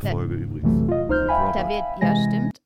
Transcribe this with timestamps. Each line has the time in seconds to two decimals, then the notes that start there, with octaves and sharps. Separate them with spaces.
0.03 G#2 C#3
0.62 A#1 F2 C3 E3 F#3 A3
0.88 F4 D#5
1.08 C2 D#4 C5 F6 G6
1.28 E5 F5 G5 G#5 B5
2.01 C3 E3 G#3 G#5 A#6